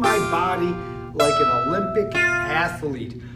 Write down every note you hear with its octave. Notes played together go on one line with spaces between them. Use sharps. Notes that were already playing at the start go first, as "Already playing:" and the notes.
F4 G4
E5
F4